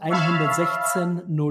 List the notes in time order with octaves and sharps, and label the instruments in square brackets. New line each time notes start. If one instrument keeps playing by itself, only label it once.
[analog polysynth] C#5 E5 F5 A5 B5